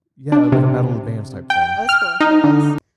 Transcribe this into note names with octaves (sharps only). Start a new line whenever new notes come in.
D4
C3
G5
F6
D#4
D3